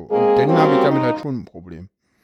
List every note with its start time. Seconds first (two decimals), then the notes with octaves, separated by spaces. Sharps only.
0.10 G#3 A#3 C4 G#4
0.47 G3 A#3 C4 C#4 F#4 G4
0.89 D#4